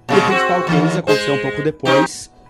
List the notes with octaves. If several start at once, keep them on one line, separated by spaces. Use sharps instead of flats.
A#2 C#3 G#3
C4 F#4
D#2 E3
G#3 G#4 C5
C4 D#4 G4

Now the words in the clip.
E o principal case aconteceu um pouco depois,